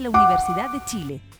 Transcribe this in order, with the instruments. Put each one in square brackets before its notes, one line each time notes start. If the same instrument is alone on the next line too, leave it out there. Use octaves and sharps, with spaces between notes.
[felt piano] F#5 D6